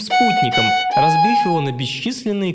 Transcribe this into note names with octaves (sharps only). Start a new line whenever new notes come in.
F#5
F#5
G#5